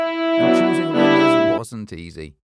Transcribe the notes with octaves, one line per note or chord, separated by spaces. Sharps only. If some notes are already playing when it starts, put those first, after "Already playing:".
Already playing: E4
F#3 B3 D4
G3 B3 D4 E4